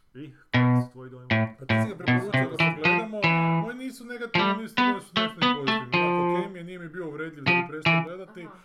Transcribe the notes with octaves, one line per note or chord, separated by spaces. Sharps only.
B2
A2
A2
B2
C3
E3
F3
E3
F3
G3
B3
A3
B3
A3
F3
F3
E3